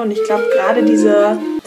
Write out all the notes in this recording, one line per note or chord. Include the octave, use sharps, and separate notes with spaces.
A4
A4
A#4
C5
C#5
D#4
F4
F4
D#4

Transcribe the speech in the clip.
Und ich glaube, gerade diese